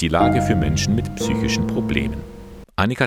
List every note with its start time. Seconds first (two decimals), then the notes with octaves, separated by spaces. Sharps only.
0.20 F#1 G3 D#4 F5
1.20 A2 F4 A#4 B4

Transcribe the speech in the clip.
die Lage für Menschen mit psychischen Problemen. Annika